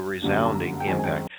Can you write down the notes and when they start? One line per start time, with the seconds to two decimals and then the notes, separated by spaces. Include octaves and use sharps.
0.22 F#2 D3 G3 A#3 D4
0.45 A5
0.55 A#5
0.80 G5
0.87 F#2 D#3 G#3 C4 G#5
0.99 G#5
1.04 G5